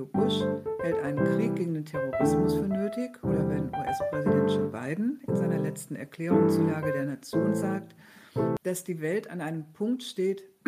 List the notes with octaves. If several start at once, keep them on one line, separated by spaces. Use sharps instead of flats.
G2 D3 A3 G5
C5
A4
C5
A4
C5
C3 E3 G3 C5
C5
E5
E2 D3 A3 G5
E5
E2 C3 G3
G5
G5
D5
C5
G2 D3 A3 C5
C3 G3 A4
G2 E3 A3 A4
C5
A2 E3 A3 C5
C3 E3 A3 A4